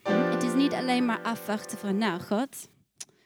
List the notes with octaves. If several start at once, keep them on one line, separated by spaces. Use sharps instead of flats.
F3 B3 D4 F4 G4 D5